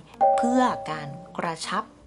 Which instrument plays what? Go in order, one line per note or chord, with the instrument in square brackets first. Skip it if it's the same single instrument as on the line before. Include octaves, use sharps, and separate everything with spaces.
[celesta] C#5 D#5 G5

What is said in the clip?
เพื่อการกระชับ